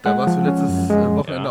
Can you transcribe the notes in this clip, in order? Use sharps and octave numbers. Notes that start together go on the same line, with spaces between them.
G#3 F#5
F3
C#4
F#2
G#3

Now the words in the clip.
Da warst du letztes äh, Wochenende Ja.